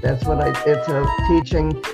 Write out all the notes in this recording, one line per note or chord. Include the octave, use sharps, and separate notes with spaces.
B3
D#5
E5
E4
A#5